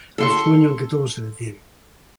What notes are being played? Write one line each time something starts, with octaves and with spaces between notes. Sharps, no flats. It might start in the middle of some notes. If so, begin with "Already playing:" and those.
A4 C6 C#6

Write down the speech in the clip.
al sueño en que todo se detiene.